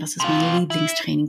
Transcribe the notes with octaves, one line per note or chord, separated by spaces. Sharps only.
C3 F4
E4